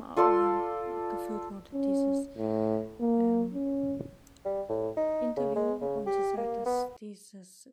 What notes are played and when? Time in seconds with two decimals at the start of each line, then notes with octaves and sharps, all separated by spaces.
0.16 F4 A4 D5 C6
1.73 C#4
2.37 A2
3.00 A#3
3.54 C#4
4.46 G3
4.69 A2
4.97 D#4
5.37 C#3
5.56 G#3
5.81 C#3
6.06 G4
6.37 A#3
6.66 B3